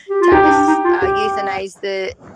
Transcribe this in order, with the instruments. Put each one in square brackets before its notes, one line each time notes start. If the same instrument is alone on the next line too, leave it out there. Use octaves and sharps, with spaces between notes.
[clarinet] G4
F4
[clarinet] D#4 [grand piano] G4
[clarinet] D#4
D4
D#4
F4
[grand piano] G4